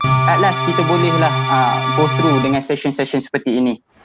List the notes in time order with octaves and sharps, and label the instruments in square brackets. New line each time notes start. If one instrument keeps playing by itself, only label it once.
[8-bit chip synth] C3 D6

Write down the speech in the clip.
at last kita bolehlah uh, go through dengan session-session seperti ini.